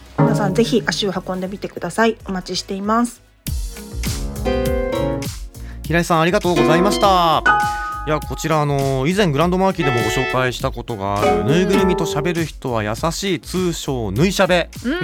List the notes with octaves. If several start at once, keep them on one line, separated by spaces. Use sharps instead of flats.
D3 D#3 G#3 C#4 A#4
C#2
A2 B3 G4 C5
A#2 C#3 E4 A#4 C#5
B3 E4 F4
C6
G#5 D#6 F#6
F#4 A4 E5 F#5
G#3 B3 G#4 D5 F#5
G3 A4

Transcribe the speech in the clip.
皆さんぜひ足を運んでみてください。お待ちしています。平井さんありがとうございました。いやこちらあの以前グランドマーキーでもご紹介したことがあるぬいぐるみと喋る人は優しい通称ぬいしゃべ、うん。